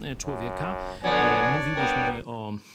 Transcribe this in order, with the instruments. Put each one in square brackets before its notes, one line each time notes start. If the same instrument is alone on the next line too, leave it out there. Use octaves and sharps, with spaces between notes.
[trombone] F#2
[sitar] D3 F3 F#3 [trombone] B3 [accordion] D4 C#5 D5 [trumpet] G#5
[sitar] G3 A#4 [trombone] B3 [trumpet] G5